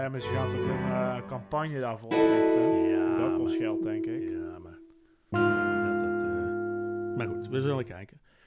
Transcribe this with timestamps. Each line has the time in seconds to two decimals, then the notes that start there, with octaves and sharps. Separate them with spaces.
0.20 G1 F#4 A4 B4
0.60 E2 G2 G3
2.11 E4 F#4 A4 D5 D#5
5.32 G#2 F4 F6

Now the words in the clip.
Nee, maar ze gaan toch een eh, campagne daarvoor oprichten. Ja, dat kost geld, denk ik. Ja, maar ik denk niet dat dat... eh, Maar goed, we zullen kijken.